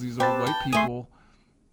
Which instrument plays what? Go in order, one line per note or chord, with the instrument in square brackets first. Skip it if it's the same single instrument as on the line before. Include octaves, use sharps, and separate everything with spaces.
[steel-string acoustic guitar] C4 [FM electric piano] G4 B4 A5
[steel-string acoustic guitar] G5
[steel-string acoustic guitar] A3 G#4 [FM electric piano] C6 D#6